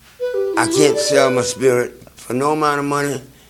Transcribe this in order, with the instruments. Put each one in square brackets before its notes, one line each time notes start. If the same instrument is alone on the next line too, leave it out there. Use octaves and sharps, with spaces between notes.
[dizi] B4
G4
E4
G4
A4
D5
D5
B4